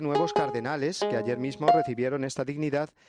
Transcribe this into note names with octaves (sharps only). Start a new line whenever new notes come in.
G#4
G#4
G#3
F5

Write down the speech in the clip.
nuevos cardenales que ayer mismo recibieron esta dignidad